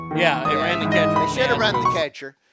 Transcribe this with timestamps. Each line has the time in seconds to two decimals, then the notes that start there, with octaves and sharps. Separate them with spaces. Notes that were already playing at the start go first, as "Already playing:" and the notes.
Already playing: E2 C#6
0.11 D#3 A#3
0.45 G#1 D#6
0.70 E5
0.81 G#2 E3
0.92 D#5
1.16 C#2 B5
1.50 B2 A#3
1.74 B5
1.85 C#6